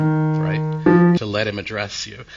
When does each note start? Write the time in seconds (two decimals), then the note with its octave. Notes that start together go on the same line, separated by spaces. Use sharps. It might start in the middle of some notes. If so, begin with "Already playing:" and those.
Already playing: D#3
0.86 F3